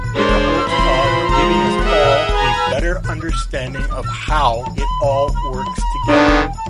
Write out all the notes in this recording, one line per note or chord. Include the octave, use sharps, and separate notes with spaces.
G#3 D4 A#4 C5 C#5
E3 C#4 F4 C5 B5 C6
F3 G#3 C5 A#5
G#4 A#4 D#5 E5 F#5
B4 G#5 A#5
D3 D#3 B3 D4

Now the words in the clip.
in the hopes of giving us all a better understanding of how it all works together.